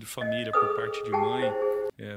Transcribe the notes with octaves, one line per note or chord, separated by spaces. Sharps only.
D#5
G#4 A4 B4 D#6
G4 G#4 G5 A5
E4 C5
G#4